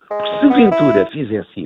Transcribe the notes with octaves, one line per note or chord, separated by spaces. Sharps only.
G#3
B3
E4